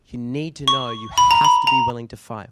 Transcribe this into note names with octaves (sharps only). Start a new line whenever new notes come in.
C#6
B5
A#5
B5
A#5